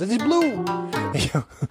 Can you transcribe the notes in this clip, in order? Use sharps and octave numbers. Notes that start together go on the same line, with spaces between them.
D4
C5
F3 F#4
G3
C#4 D#4 A4 A#5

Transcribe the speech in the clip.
Het is blue. Ja.